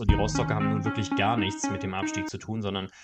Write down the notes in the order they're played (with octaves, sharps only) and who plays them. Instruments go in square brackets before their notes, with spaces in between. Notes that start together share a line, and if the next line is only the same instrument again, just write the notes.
[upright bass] D#3 [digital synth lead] D#4
[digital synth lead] C#4
C4
C#4
C#4
D#4
C#4
D#4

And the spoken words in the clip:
Und die Rostocker haben nun wirklich gar nichts mit dem Abstieg zu tun, sondern